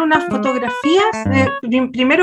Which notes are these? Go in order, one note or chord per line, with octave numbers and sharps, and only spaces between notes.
F4
G#3
C#5
B4
C#5
F#4
A3
G2
C#5